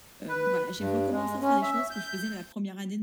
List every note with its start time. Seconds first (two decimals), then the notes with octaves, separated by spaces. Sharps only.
0.28 B4
0.79 G2
1.11 G#3
1.41 C#4
1.62 E5
1.91 G6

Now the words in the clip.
Euh, voilà, j'ai recommencé à faire des choses que je faisais la première année de